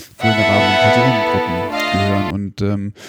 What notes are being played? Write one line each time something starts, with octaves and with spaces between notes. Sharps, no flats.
B3 E4 A4 E5 F#5
A3 D4 F4 D#5 F5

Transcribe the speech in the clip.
vulnerablen Personengruppen gehören. Und ähm,